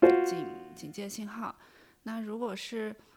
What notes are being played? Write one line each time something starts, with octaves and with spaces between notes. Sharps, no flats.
F4 F#4 C5